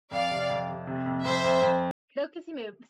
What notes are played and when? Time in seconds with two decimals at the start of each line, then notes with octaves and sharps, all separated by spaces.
0.11 F2 D5 F5
0.31 C3
0.50 F2
0.69 C3
0.87 C3
1.06 F2
1.24 F2 C5 E5
1.44 F2
1.62 F2